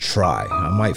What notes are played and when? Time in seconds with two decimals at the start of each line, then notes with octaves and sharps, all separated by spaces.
0.23 D6
0.51 D#6